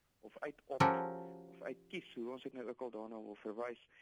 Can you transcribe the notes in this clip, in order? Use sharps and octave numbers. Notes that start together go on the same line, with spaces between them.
F3 C#4 F#4 G4 A4 A#4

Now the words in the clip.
of uit opt of uit kies hoe ons dit nou ook al daarna wil verwys,